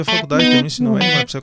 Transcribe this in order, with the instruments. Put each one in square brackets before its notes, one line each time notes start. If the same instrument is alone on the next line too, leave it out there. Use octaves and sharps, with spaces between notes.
[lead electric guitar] A3
[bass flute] C4
[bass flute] B3 [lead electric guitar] D#4
[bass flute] B3
A3
G3
[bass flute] F#3 [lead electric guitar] B3
[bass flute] E3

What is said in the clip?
a faculdade, terminar o ensino médio, mas ela